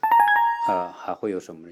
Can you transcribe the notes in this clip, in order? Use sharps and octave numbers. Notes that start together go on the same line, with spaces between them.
A5
A#5
G#5
G#6
A#5